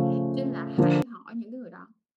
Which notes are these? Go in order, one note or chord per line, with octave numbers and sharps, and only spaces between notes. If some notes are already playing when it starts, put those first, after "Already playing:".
Already playing: C#3 F3 A3
D3 F3 A#3 D4 F4